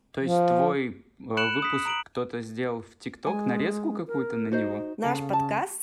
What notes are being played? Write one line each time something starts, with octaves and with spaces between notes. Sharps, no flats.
F3
B5 F#6 C#7 D7 E7 F#7
D#6 B6
A#5 D7 F#7
G#3 G#5
A#4
D#4 F#4 C5 D#5
C#3 A4 F5
A5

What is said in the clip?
То есть твой э, выпуск кто-то сделал в ТикТок нарезку какую-то на него? Наш подкаст